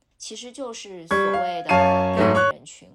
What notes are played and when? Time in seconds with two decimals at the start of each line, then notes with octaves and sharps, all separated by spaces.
1.11 G3 C#6 G#6
1.33 F5
1.69 F#2 C#5 F5 A5 C7 D#7
2.17 G#2 F#3 A3
2.35 C#5 C#6 F#6